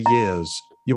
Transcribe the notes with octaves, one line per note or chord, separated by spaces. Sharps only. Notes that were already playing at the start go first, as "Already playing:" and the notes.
A#5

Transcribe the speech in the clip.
years, you